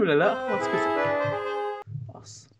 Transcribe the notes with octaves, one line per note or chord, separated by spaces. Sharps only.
C4 C5
B4
E4 G#4
A4
D4 B4
C5
G#4
C5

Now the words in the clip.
ولا لا؟ خلاص كل سك. خلاص.